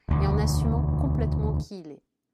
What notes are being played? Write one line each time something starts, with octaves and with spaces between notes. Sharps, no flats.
E1 D2